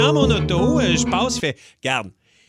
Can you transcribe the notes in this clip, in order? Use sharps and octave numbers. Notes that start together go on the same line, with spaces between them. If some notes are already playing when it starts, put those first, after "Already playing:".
Already playing: D3
D#2
B3
A#3